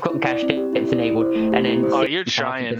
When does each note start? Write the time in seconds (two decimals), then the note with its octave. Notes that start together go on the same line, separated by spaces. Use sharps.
0.10 E4
0.26 D5
0.42 C4
0.57 G4
0.73 E4
0.89 D5
1.05 E4
1.21 C5
1.36 A3
1.52 G4
1.68 E4
1.83 C5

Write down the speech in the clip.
got cash tips enabled, and then Oh, you're trying.